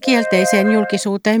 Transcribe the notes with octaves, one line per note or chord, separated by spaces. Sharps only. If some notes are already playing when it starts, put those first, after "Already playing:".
C5 D#5 F5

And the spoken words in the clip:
kielteiseen julkisuuteen